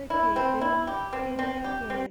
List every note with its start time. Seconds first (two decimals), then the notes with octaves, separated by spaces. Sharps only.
0.10 E4
0.36 C4
0.61 E4
0.87 G4
1.13 C4
1.39 C4
1.64 G4
1.90 C4